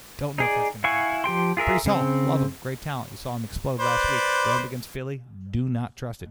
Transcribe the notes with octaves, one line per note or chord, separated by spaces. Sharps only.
D#4 G#4 D5
E4 F5 F#5 G#5 C#6
F3 G4 G5 C6
F4 G#4 A#4 E5
C#3 C4
B4 C5 D5